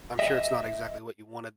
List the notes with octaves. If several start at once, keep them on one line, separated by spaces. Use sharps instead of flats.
D#5 E5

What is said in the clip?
I'm sure it's not exactly what you wanted.